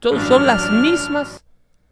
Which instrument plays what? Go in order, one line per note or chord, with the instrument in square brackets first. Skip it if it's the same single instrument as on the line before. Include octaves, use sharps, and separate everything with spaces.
[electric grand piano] A1 G2 [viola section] F#3 D4 [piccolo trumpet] F6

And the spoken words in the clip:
son las mismas,